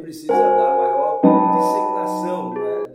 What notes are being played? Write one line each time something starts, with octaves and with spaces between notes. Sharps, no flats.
F#4 A#4 C5 G#5
F#3 D#4 B4 G5 A5 B5
F4 G#4